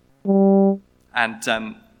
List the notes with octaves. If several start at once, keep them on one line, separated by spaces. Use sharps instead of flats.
G3